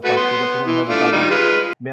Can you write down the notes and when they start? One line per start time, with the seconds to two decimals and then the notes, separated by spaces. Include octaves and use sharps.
0.05 A3 F#4 B4
0.17 B3 C6
0.66 E3
0.89 A3 D4 F4
1.12 D#3 G3 D#4
1.30 G#3 F4 B4